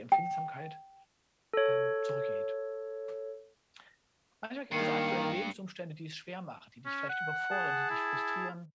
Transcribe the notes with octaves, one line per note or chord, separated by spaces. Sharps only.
G5
A4 C#5
G2 D#3 A#3 C7 C#7 D#7
C#4
F#5
G#4 A5
E4